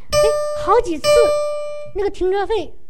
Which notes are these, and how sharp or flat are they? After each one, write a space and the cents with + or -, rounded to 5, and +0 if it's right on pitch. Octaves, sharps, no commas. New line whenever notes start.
D5 +25
D5 +15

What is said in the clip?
哎，好几次，那个停车费